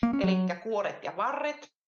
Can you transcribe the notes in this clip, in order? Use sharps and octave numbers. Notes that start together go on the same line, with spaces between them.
A#3
C#4
F#3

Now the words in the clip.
eli kuoret ja varret.